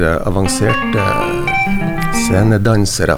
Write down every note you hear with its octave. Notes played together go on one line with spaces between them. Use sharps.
C4
C#5
A#3
D4
F4
G5
G3
E3
G4
A#3
E2